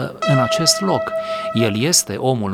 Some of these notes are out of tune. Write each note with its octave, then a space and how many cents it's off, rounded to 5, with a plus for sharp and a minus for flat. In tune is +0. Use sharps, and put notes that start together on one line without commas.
E5 -25